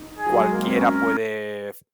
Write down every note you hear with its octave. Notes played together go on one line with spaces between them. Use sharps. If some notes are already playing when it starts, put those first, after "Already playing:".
Already playing: D#4
G#4
F#3
G#3
A#3
C4
C#4 A#4